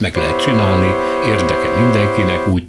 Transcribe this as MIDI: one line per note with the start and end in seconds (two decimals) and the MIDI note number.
0.16 2.48 59
0.16 2.48 64
0.16 2.48 67
0.16 2.48 72
0.16 2.48 73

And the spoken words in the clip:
meg lehet csinálni, érdeke mindenkinek, úgy